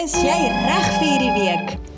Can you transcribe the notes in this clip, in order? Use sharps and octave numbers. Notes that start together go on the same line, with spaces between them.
F3 G3 F4 G#5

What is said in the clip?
Is jy reg vir hierdie week?